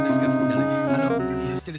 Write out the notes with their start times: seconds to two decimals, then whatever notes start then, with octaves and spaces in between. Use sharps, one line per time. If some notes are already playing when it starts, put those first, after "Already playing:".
Already playing: C#3 D#4
0.09 C3
0.25 C3
0.41 C3
0.57 C#3
0.88 C3 C#4
0.98 C#4
1.10 A#3
1.19 F#3